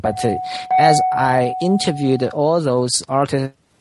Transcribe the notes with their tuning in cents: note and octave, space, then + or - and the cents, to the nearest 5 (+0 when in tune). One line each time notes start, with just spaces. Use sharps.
F#5 +0
F#5 +10